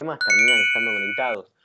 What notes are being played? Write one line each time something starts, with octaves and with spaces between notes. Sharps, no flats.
F#6
C#7
D7
F#7
D#7